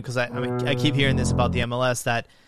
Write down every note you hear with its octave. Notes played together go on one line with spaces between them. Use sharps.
B2
F1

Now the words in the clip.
Because I I, mean, I keep hearing this about the MLS that